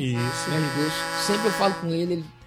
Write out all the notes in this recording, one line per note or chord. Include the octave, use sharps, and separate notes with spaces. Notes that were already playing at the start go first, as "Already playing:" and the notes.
E3 C#4